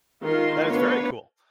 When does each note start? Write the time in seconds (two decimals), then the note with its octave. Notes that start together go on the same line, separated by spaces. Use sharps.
0.23 D#3 F4 C6
0.70 B3 D4 B4 C#5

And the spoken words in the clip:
That is very cool.